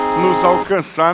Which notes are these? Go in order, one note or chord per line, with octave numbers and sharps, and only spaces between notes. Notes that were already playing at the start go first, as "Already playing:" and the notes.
Already playing: C4 D#4 G#4